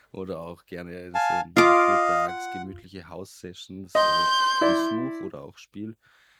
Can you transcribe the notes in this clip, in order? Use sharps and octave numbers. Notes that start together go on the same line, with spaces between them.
F5 G#5 A5
F4 D#5 F5 D6
F#5
D#5 C6 G6
E4 D5